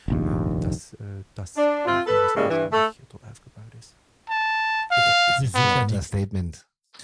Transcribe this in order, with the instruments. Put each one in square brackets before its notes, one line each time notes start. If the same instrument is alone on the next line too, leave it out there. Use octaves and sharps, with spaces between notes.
[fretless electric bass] F1 A#1 D#2
[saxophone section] D4
C3 C4 F4
A4 B4
A2 C#3 G3 G#3 A#3
G2 E3
A3 A4
[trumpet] A5
F5
B3